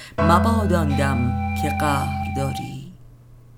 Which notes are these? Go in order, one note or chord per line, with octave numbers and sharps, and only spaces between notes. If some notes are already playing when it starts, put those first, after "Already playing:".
F2 G#3 B4 E5 C#6 G6
G5